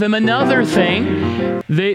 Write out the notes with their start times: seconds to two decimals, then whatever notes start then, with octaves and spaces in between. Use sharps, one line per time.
0.23 B2
0.40 F#3 B3 E4 G4
0.56 D#3
0.72 F#3 A3 C4 F4
0.88 F#2
1.05 D#3 G3
1.22 A#2
1.38 G3 C4 F4